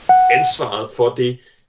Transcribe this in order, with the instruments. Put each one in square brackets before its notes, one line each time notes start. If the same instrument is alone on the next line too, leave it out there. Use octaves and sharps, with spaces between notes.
[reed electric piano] F#5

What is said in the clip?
ansvaret for det